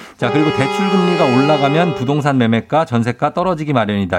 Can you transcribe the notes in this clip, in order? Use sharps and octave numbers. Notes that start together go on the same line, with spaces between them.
G3 G#4